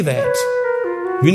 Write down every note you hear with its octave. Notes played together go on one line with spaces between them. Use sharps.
C#5
B4
A#4
F4
F#4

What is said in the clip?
that. You're